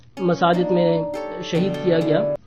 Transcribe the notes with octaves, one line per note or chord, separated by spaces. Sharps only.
C#4
A#3 D4 D#4
G4 A4 C#5
B2 D3 G5
A4 D5 G5
D3 E4 G#4